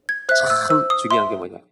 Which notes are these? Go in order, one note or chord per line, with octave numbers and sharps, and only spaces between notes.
G#6
C5 E5 F#6
E6
C5 E6
D#6
E5 C6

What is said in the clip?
참 중요한 게 뭐냐?